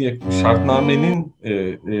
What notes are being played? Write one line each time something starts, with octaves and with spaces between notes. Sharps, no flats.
F#2
A#3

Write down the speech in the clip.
şartnamenin e, e,